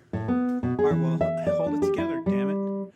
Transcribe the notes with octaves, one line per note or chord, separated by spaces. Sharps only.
A2
B3
B2
G#4
E3
E5
D5
D4
G4
E4
G3